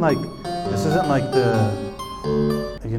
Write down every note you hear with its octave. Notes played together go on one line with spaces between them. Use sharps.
C#6
F3
G2
F#5
D4
G4
C#4
C6
D2
D5